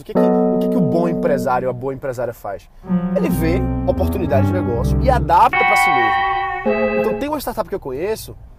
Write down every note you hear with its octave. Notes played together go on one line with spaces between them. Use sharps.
F#3 B3 A4 D#5
F3 F#3
B1 C4
E2
G2 C#4
C2 D3
F#4 G5 B5
A3 G#4 C5 E5 G#5